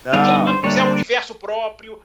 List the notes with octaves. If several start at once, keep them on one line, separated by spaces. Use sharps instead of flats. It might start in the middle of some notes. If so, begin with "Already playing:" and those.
D3 G3 B3 D#4 F5
D#5
C5
D3 G3 A#3 D4 C#5
C5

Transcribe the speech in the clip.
Não, não. é um universo próprio.